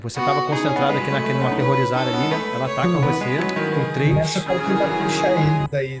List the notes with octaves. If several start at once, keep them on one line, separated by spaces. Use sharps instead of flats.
B3 F#4
D#4 G#4
C#4
B3
G#3 B4
F#3
A3
A3
C#4
B3
D#4
C#4 B4
D#4 A4
C#4
B3
G#3
A3 B4
C#5
B3 B4
G#3
F#3
D#3
G#4
C#3 G#4
C#3
E3
D#3
E3
F#3
D#3
C#3
E3
F#3
G#3
F#3